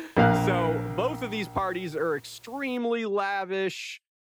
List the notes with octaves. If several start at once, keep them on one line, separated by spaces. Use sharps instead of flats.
A#1 A#3 F5 F#6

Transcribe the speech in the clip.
So both of these parties are extremely lavish.